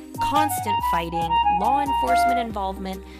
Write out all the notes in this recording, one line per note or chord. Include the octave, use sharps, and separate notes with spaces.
A#5
G#5
F#5
A#5
B5
G#5
A#5
G#5
F#5
G#5
A#5
F5